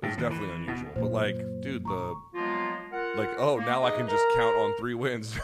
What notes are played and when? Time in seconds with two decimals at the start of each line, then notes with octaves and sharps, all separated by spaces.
0.03 A2
0.18 D#2
0.30 E3
0.68 B2
0.96 F#2 A#2 C5
1.85 D#1 A#5 C#6
2.34 F3 F#3 G#3 A#3 B3 F4
2.92 F4 A#4 F#5
3.56 A#3
3.82 C3 D#4 G#4 B4 D#5
4.08 A#4 A#5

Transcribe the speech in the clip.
It's definitely unusual. But like, dude, the like, oh, now I can just count on three wins.